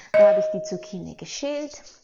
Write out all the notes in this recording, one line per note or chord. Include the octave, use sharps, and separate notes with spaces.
D#5